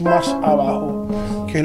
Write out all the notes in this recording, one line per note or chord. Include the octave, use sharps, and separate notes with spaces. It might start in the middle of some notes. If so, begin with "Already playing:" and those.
E4 C5
C#4
G#3
G#3
G#3
G#3
G#3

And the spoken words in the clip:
más abajo, que es